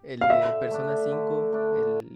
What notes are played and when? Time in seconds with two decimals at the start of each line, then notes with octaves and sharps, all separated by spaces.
0.21 F5
0.30 D3 E5
0.71 A3 D4
1.12 D3
1.52 A3 D4